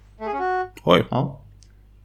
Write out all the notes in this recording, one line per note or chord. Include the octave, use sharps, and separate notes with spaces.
A3
G#4
C#4
F#4